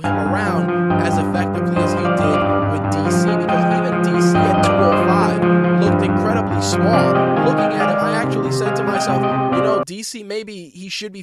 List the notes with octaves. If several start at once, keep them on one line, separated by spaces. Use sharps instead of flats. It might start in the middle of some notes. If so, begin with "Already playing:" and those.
G2 F5 G#5
G2
F3
F3
G2 D#5 G5
G2
G2
F3
G2 C5 D#5
F3
D5 F5
G2
D#5
D5 F5
G2
G2
G2
F3
G#3
F3 D#5 G5
G#3
F3
F3
G2 D#5 G5
G2 D#5
D5 F5
G2
C5 D#5
F3
G#3
F3
F3
G2
G2
G2
G2
F3
C3 D5 F5
G#3 D#5 G5
D#3 F5 G#5
G#3 D#5 G5
G#3 D5 F5
D#3
C3
C3
G#3 F5 G#5
G#3
D#5 G5
C3
D#5 G5
C3
C3 D5 F5